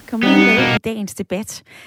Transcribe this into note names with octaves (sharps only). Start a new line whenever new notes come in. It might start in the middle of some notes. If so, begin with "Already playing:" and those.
G3 B3 C4 D#4
B2 A#3